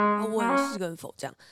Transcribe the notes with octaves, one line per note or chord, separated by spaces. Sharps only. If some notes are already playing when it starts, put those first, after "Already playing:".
Already playing: G#3
A#3
C#4